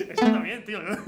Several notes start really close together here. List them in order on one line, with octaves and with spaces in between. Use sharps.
A4 B3 A3